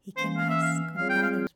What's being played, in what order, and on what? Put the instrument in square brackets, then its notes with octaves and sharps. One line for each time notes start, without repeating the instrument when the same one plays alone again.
[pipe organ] E3 A#3 C#4 [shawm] C5
[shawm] F5
E5
F5
[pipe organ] G3 C4 F4 G#4 C#5 [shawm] F5
[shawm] G5
F5